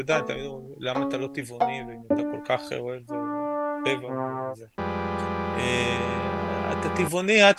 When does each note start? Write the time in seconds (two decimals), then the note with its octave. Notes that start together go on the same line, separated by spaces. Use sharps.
0.12 A3 B3 F#4
0.95 C#3 C#4
1.60 A#3 F5 F#5
2.10 D4
3.10 D4
4.08 C3
4.78 F2 G3 G#3 B4 D5